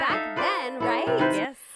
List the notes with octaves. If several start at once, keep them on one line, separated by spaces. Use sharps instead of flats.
D#4 A4 E5 F5
F4 B4 C5 D5
E4 A4 C#5
C3
D#3 B4 C5